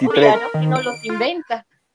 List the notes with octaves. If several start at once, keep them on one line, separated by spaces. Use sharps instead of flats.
D4
B5
A#4
D#3
D7
D7
F4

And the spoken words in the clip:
Estudia, ¿no? sino los inventa.